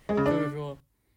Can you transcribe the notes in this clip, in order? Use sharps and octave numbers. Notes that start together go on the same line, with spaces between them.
G#3
C#3
D4